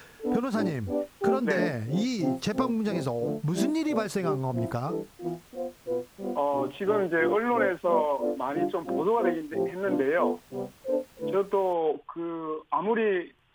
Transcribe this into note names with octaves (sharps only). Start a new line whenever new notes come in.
B3 D4 A4
A2 G3 D4
B3 D4 G4 B4 D5
A3 D4 G4
D3 F3 A3
D3 F3 C4 G4 C5
C3 F3 C4
B2 A3 C4
A2 E3 G3 C4
D3 F3 A3
G3 C4 E4
B2 A3 D4
C3 G3 D4 G4
F3 C4 E4
E3 G3 D4 A4
E3 B3 F4
B3 F4 C5
B2 B3 F4 B4
G3 B3 F4 C5
B2 G3 D4
B2 A3 D4
B2 G3 D4 F4
B2 B3 D4 A4 C5
G3 B3 F4 B4 D5
B3 D4 F4 A4 D5
D3 G3 D4 F4
A2 G3 C4 F4
B3 F4 C5
A2 F3 C4 G4
B2 G3 B3 D4 F4
B3 F4 A4
C3 G3 B3
B3 D4 A4 C5
D3 A3 E4 B4